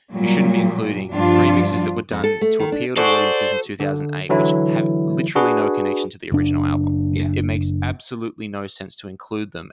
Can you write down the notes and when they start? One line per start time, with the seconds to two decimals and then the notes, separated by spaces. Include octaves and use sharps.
0.12 A#2 F#3 G3
1.13 G2 F3 D4 F4
2.11 F2
2.24 A4
2.41 A3
2.60 D#3
2.72 D4
2.97 F#4 G#4 A4 C5 D5
3.80 D3
4.29 D3 E3 F#3 E4
5.35 D4 F#4 G#4 B4
6.32 F#1 D4